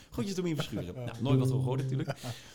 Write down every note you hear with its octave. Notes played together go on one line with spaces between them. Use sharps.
C3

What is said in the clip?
Groetjes door me verschuren. Nou, nooit wat gehoord natuurlijk.